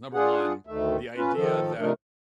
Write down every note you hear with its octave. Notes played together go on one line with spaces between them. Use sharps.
D4 F4 G#4 F#5
D2 D#3 A3 E5
C#4 F4 B4
D#3 F3 A4
C3 F3 A3 D4 D#4 A#4